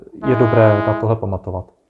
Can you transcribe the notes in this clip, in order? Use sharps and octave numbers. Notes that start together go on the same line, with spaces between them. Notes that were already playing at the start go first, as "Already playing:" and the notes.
G#3 E4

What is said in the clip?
je dobré na tohle pamatovat.